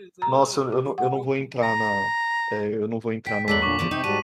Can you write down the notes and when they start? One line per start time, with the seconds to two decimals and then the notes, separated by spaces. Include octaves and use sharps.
0.22 A#5
0.72 G4
0.98 F#5
1.63 A#5
3.26 G5 B6
3.48 E2 F#3 G#3 A3 A4 D5 B6 F#7
3.62 A#2 D3 C#6 D6
3.79 E2 G#2 D3 F3
3.91 C3 D#4 G5
4.04 G#2 G3 F#4 A5 D#7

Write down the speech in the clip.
Nossa, eu, não, eu não vou entrar balões." na. é, eu não vou entrar no,